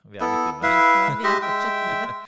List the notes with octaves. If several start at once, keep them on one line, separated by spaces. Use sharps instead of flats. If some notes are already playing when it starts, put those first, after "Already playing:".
B3 E4 A4
E4 B4 E5 F5
G#3 G4 D#5 E5
G#3 E5 G5